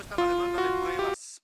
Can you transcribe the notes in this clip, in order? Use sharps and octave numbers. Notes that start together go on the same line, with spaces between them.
F4
F#4
G4